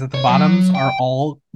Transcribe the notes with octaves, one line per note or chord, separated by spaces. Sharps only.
C#5
F#3
G5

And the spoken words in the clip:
that the bottoms are all